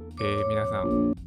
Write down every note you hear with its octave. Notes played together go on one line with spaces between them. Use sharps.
C#5 D6
A#1